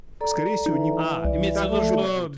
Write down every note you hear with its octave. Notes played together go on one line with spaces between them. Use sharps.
A4 D5 A#5
E3 D#4
C2 D5
A3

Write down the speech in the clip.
скорее всего, не А, не имеется в виду, что будет.